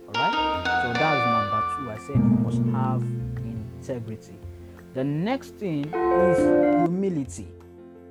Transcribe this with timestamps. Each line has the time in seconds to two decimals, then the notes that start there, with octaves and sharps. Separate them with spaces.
0.14 A#4
0.33 D#4
0.65 F#5
0.95 D5
2.15 B2 G#3 A#3
5.93 F4 A4 F#5
6.11 C5
6.38 D4 F4
6.63 F5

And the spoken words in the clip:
all right? So that's number two. I said you must have integrity. The next thing is humility.